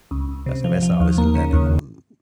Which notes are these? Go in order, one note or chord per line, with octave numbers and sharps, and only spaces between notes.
C#2
C#2
C3
F3
F3
D#2
A#3
C#3
D#2